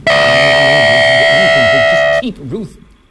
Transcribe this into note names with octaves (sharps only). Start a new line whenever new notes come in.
D5 E5